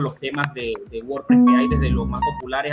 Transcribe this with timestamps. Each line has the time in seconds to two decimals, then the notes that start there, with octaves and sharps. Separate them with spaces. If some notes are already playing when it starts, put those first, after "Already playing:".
1.30 B3
1.47 C#6
1.71 D2
1.88 C2
2.22 A#5